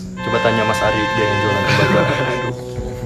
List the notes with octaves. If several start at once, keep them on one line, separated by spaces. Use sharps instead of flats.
C5 A5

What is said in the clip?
Coba tanya Mas Ari, dia yang jualan tembaga.